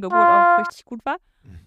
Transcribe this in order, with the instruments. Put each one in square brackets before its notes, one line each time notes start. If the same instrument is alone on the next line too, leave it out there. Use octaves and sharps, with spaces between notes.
[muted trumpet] F4